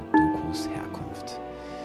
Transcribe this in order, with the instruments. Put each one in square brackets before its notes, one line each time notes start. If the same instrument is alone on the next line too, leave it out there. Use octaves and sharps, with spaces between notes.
[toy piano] D#4